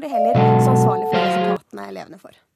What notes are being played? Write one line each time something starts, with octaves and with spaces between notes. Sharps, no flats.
D5 D#5 F5
B2 F#3 G#3 A4 F#5 A5
F#3 C5 F5
G#4